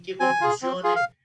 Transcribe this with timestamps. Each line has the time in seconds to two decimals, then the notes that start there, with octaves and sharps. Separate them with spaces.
0.20 C4 G#5
0.41 F4 G#4
0.62 C4
0.83 F4 G#4
0.96 F5